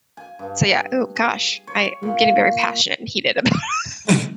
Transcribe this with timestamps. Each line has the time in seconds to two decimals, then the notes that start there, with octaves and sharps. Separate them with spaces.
0.17 G#5
0.39 G2
1.16 G#4
1.67 C#5
2.03 A#2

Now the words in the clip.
so yeah. Oh gosh, I, I'm getting very passionate and heated about